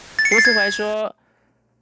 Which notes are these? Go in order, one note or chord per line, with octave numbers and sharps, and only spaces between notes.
A6
C#7
C7
A6
G#6